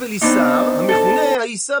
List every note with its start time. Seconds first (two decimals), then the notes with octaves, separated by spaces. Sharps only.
0.21 B3 C4 D4 D#4
0.89 A4 A5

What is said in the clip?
אליסר, המכונה העיסה